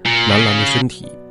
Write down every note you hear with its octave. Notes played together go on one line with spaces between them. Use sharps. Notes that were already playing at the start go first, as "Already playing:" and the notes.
A#2
C#3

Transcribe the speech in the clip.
南兰的身体